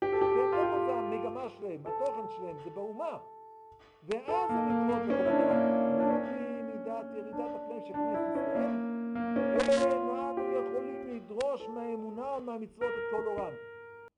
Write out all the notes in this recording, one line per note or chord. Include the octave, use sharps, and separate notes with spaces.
G4
A4
G4
F4
G4
A4
A4
A#3
A#3
A#3
C#4
E4
D4
A#3
A#3
C#4
D4
C#4
D4
D4
E4
C#4
A#3
A#3
C#4
C#4
F4
G4
A4
A#4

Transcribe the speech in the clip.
כן, איפה זה המגמה שלהם, התוכן שלהם, זה באומה. ואז הן יתרות בכל הדרן. לפי מידת ירידת הפלאים של כנסת ישראל, אין אנו יכולים לדרוש מהאמונה ומהמצוות את כל אורן.